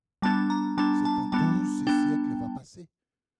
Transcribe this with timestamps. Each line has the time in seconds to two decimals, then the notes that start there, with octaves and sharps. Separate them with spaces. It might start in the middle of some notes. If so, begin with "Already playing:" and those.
0.22 G3 B3 D4 A5
0.50 A#5
0.78 G3 B3 D4 A5
1.05 A5
1.32 G3 B3 D4 A5
1.87 B3 D4 G5